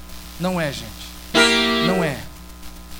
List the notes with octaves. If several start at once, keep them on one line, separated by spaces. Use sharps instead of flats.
A#3 E4 G4 A#4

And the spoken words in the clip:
Não é, gente. Não é.